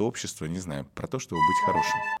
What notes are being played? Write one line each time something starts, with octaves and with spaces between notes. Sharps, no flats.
B5
G#3
A5
A5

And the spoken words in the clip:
общества, не знаю, про то, чтобы быть хорошим.